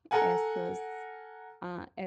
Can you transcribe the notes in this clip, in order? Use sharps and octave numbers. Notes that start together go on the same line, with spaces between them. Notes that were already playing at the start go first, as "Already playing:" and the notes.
A4 A#4 F#5 G#5